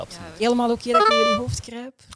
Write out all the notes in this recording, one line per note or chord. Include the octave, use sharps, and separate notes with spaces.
E5
G#4
A4
D5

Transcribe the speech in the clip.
absoluut. Ja, Helemaal oké dat ik in jullie hoofd kruip?